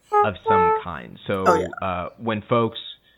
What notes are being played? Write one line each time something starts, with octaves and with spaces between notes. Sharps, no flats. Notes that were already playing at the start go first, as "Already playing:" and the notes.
G#4
A4
A4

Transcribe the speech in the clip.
of some kind. So Oh, yeah. uh, when folks